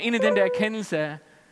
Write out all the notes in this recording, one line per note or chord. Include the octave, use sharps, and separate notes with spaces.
C5
D5
B4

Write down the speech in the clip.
ind i den der erkendelse af,